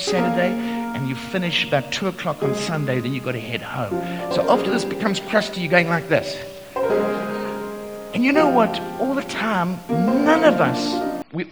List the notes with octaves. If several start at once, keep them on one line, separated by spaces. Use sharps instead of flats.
G#4
A#3 A#4
G#3 G#4
F3 F4
D5
C5
A#4
G#4
G3 G4
C5
A#4
G#3 G#4
G4
F3 F4
A#3 A#4
C4 C5
A#3 A#4
F3 F4
D4
F4
D#4